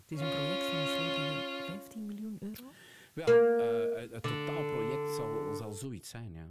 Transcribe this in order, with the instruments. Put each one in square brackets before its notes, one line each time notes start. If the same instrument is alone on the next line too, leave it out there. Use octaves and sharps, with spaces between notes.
[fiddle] C#4 F4
[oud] A#3
D3